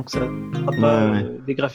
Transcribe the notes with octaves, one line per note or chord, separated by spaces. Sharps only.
A1 D#3 G#3 C4 C6 D6
C3 D#3 F4
A#6